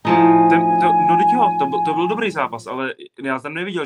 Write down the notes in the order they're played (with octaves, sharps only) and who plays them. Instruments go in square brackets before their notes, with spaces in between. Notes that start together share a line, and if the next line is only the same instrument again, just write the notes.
[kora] A2 F3 D#4 [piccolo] G#5